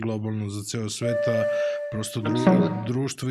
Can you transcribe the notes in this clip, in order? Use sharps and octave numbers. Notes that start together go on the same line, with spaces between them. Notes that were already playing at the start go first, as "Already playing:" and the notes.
D5
D#4
F#3